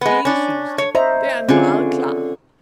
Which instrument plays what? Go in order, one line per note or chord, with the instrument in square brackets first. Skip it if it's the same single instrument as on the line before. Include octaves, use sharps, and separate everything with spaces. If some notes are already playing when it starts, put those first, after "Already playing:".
[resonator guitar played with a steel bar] G#3 B3
C#4 D4
C#5
[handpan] C5 D#5 E5 [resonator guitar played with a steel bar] A#5
[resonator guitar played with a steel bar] D3 G#4 [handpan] C4 C#4 F4